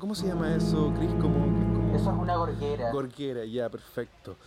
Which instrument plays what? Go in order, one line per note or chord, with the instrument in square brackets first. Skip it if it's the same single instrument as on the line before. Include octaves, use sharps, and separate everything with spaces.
[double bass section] A1 E3 F3 G#3